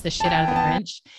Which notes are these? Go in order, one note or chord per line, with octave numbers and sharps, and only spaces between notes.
A5
E3 G5
B3
A5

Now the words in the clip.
the shit out of the Grinch.